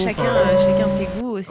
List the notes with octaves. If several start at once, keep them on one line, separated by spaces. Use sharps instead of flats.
B4 C5 B5
C#2 G3 C#5 B5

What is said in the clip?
chacun, Enfin, euh, chacun ses goûts aussi.